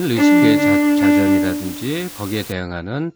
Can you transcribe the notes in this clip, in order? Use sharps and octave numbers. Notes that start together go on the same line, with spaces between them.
D4
D4
D4